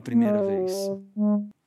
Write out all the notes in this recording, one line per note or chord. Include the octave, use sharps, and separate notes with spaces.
A#3
G#3
G3
F#3
G3
G#3